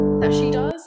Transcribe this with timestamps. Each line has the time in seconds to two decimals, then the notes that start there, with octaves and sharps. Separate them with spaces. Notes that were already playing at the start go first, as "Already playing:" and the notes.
Already playing: G1 D3
0.22 D3